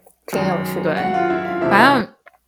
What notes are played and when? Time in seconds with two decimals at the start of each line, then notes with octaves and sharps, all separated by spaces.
0.33 F#2 D#3 G#3
0.97 F#4 F#5
1.13 F4 F5
1.30 E4 E5
1.45 F4 F5
1.61 E2 C3 F3 A3 E4 E5
1.72 D#5
1.77 E4 E5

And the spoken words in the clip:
挺有趣。对，反正